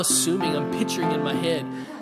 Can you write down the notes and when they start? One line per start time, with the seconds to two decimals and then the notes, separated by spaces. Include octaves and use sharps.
0.10 C3
0.40 F3 A3
0.71 C3
1.02 F3 A3
1.34 C3